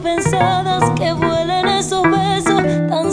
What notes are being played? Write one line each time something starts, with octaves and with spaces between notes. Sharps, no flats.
G4
A#4
B4
A#2 C#5
A#2 A#4
A#3 G4
A#3 F#4
E3 E4
A#3 E4
F#4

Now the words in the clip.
pensadas, que vuelen esos besos tan